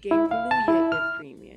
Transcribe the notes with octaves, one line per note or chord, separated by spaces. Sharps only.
E4
F5
A5
E4
F6